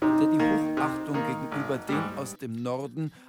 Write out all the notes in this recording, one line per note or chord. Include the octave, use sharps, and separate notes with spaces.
C3 D#4
D#3 A#3
C3
D#3 A#3
G#1
G#2 G3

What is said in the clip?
der die Hochachtung gegenüber den aus dem Norden